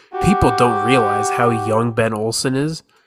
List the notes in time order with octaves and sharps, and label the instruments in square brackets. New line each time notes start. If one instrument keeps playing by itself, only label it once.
[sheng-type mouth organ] F#4 [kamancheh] G4